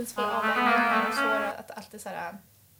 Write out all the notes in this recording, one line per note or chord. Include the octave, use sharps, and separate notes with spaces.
G#3
A3
B3
A#3
A3
C#4